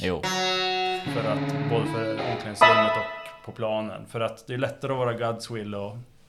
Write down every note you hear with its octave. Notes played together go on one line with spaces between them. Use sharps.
F#3
D3 C#4
E4
F#4 G#4 D#5 F5 G5
E5 A5 B5 D#6